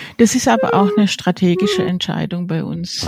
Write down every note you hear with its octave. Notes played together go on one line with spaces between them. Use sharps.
C5
A#4
G#4
F#4
G#4
F#4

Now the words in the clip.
Das ist aber auch eine strategische Entscheidung bei uns.